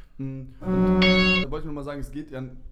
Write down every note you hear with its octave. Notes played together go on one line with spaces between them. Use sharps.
A#1 F#3
C#5